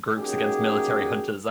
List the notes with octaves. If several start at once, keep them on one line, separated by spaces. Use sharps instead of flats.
F#3 A#3 C#4 D#4 G4 G#4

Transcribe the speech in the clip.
groups against military juntas.